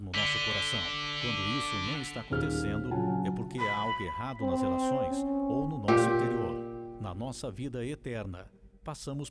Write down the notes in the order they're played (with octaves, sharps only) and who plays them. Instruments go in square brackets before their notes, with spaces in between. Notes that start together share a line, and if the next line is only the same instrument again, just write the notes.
[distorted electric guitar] D3 [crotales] B6 G7
[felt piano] D#1 D#2 G#4 F6
A#1 C#3 F#3 F#5 G#5 A5
[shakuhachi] B5
[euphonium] C4
C#4
[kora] A#2 G4